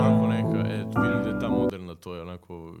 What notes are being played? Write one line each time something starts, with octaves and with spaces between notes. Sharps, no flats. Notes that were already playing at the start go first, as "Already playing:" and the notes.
Already playing: A2 E3 A3 E4
A2 E3 A3 E4
C2 B2 B3 D4 D6 F6
B2 B3 D4